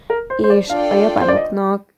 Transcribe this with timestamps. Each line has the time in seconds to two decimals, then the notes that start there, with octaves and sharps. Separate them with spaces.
0.10 A#4
0.30 C5
0.44 C5
0.50 D5
0.69 D4 F4 A4 D5 F5 G5
1.21 C5
1.28 D5
1.36 D#5